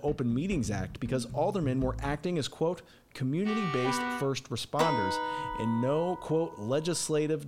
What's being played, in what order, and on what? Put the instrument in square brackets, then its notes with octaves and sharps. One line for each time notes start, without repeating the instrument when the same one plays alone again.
[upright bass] E3
C2
C4
B1
D#3
C#3
A#3
C3
A#2
A1
D#3
[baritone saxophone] F#4 [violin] G4
[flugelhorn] B3 [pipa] G5 B5
[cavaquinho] D#4 B4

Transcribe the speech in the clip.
Open Meetings Act because aldermen were acting acting as, quote, community based first responders, and no, quote, legislative